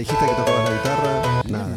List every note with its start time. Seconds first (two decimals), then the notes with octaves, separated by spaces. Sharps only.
0.08 A2 A3 A4
0.28 B4
0.47 C#5
0.66 A2 A3 B4
0.85 A4
1.04 A4
1.23 B2 F#3 A3 B4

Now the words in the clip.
dijiste que tocabas la guitarra, nada.